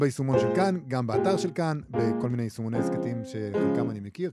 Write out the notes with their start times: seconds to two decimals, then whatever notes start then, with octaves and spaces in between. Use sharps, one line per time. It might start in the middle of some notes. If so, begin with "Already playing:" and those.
0.33 A#2 G#3 C5
1.13 A#2 G#3 G4
1.93 A#2 G#3 A#3
2.74 C#3 F3 G#3 C4
3.54 C#3 F3 G#3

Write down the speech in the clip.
ביישומון של כאן, גם באתר של כאן, בכל מיני יישומוני הסכתים שחלקם אני מכיר,